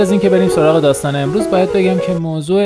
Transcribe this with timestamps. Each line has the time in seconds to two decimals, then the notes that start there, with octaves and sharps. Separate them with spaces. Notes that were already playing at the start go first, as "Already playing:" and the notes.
Already playing: F#4 C#5
0.08 A#4
0.23 B4
0.37 A#4
0.47 F#4
0.52 G#4
1.25 F#4
1.39 E4
1.54 G#4
1.69 A#4
1.83 B4
1.98 C#5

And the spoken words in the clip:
از اینکه بریم سراغ داستان امروز باید بگم که موضوع